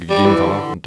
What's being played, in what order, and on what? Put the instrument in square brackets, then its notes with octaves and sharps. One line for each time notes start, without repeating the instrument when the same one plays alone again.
[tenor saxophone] G3
E3
D3